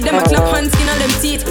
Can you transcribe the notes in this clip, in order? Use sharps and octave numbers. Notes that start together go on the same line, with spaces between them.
F#3
E3
D3
E3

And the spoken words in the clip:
Them a clap hands skin on them teeth.